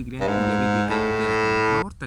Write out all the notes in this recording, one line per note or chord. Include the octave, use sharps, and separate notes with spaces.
G2
G#2
A2